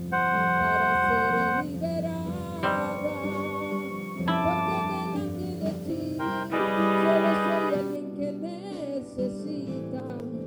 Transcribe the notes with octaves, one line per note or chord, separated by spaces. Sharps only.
C5 F#5
G3 C4 C#6
E4 A5 D6
A#4 C5 G5
G3 G#4 B4 D#5